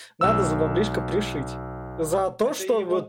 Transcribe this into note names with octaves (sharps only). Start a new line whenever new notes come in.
B1 E6